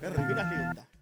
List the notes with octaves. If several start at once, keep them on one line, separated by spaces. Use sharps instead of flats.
A#2 D3 C4 F5 A5
D2 E3
E1 E3 B3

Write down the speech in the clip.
Qué rico. Respiras libertad.